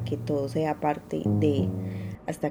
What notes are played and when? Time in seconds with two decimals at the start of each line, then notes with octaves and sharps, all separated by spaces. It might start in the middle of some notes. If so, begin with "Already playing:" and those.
Already playing: F#2 A#2
1.26 G#2
1.59 F#2